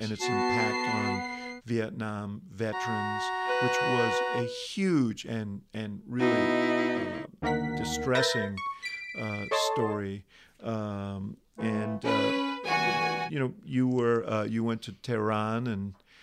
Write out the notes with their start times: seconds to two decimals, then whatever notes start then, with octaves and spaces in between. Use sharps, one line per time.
0.21 B3 F#4 A5 C7
2.72 F#4 A#5
3.47 B4
6.20 B2 D#4 E4
7.42 D2 D#3 A#3 A#4 F#5 B6
8.15 A#4 B4 E5 G6 A6 A#6
8.57 C#6
8.83 B6 D7
9.51 A4 C#5 D#5 A5 C6
11.58 E3 F3 A3
12.05 C#4 B4
12.68 G2 A#2 E3 F#4 G#5